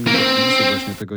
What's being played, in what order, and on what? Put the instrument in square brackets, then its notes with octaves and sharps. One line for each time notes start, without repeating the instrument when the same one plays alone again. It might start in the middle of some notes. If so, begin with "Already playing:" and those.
[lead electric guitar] A#3
C4